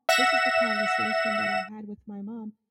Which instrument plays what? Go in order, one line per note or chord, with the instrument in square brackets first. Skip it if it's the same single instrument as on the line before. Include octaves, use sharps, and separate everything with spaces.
[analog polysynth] E5 F#5 A#6 E7